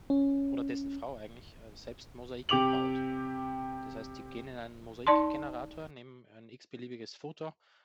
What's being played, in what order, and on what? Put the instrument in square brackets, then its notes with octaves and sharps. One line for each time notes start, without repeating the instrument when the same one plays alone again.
[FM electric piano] C#4
[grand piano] C3 G4 D6 F7 F#7
[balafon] D#4 D5 A5 C6